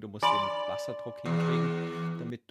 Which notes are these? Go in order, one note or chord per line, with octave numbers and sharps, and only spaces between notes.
D5 G#5 B5 C6
E2